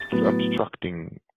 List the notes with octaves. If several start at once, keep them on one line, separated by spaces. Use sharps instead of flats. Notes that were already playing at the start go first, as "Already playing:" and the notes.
Already playing: A6
A2 F#3 B3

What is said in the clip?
obstructing